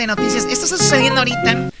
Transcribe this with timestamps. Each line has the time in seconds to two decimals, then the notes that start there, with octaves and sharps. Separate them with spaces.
0.17 F3 C4 D#4 G#4
0.80 F2 C#3 G#3 G#4
0.90 G#4
1.00 A#4
1.10 C5
1.31 F5
1.42 C#3 F#3 C4 F#4